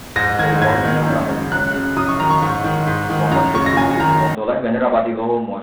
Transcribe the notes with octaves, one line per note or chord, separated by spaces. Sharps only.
G#2 A#6
D#3 G#6
G#2 G#6
D#3
F#2
C#3
F#2 F#6
C#3
F#2 D#6
C#6
D#3 A#5
C#6
G#2
D#3
G#2
D#3
F#2 A#5
C#3 C#6
A#6
F#2 G#5
D#3 A#5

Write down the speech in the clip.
lomo kan wong rapati bener. Wong medit iku wong soleh kan rapati lomo.